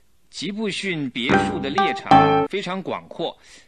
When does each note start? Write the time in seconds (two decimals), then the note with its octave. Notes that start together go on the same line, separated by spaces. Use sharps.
1.29 C#2 G2 G5
1.78 G4
2.11 G#1 C#4 A4 G5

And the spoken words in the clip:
吉布逊别墅的猎场非常广阔，